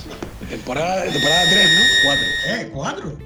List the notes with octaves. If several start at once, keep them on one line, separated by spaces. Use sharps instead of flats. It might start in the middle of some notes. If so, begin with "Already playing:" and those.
A6 A#6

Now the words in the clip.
Temporada, temporada 3, ¿no? Cuatro. Eh, cuatro.